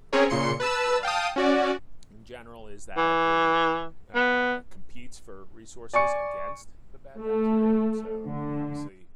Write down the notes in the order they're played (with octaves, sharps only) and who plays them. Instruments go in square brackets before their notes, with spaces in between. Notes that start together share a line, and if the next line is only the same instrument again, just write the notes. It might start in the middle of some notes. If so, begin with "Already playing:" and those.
[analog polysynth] C4 C#4 G#4 A#4 C#5
A#2 C#3 C6 C#7
B4 A5 E6
F5 G5 A5 D#6
C#4 F#4 D5
[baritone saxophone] E3
B3
[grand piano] D5 G#5 C#6 C#7
[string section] A3
D3